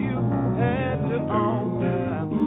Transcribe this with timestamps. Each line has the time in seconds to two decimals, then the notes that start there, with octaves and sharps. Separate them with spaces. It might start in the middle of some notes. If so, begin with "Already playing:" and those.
0.02 B1
0.16 A#2
0.31 B1
0.45 F#3
0.60 F1
0.75 F1
0.89 D3
1.04 F2
1.18 D#4
1.33 G#3
1.47 B2
1.61 G#3
1.75 A#1
1.90 A#1
2.05 G#2
2.19 D#3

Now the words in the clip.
you had to offer,